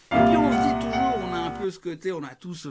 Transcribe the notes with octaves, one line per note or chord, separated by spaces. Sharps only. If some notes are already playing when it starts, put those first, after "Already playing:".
C2 A#2 G3 F5
F#5
F#5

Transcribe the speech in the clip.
Et puis on se dit toujours, on a un peu ce côté, on a tous